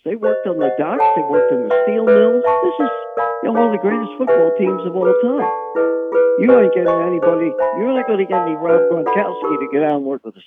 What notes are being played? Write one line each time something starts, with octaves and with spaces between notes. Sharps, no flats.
G4 C5 D#5
G4 C5 D#5 F#5
A4 C#5 F#5 A5
F#4 B4 D5
B4 E5 G5 C6
F4 G#4 B4 E5
B4 E5 A5 C#6
A#4 D5 F5
A#4 D5 F5 G#5 B5
D#4 G#4 C#5 F5 A#5
D4 F4 G#4
G4 B4 E5 G#5
D4 F4 A#4
F4 G#4 B4
A4 D5 F#5 A5 C#6
E4 G#4 B4 D#5
F4 G#4 B4
G4 B4 D#5 G#5
C5 D#5 G#5 C#6
D#4 G#4 C5
C5 E5 G#5 B5
A#4 D5 G5
A#4 D5 F5 A5 C6
D4 F#4 B4
F4 A4 D5 F#5 B5
D#4 G4 A#4